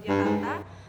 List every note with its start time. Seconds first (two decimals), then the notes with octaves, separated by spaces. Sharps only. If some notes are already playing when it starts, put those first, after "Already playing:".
0.09 G2
0.25 G#2